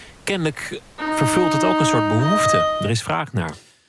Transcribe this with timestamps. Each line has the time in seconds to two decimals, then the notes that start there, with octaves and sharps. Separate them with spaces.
0.98 D#4
2.21 D#5